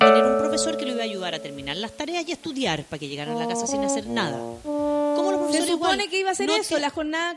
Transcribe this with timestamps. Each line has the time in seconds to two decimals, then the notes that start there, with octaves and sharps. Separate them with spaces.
0.01 A3 C#5 D5 F#5 E6
3.27 A#3
3.68 C#4
4.05 A#2
4.66 D4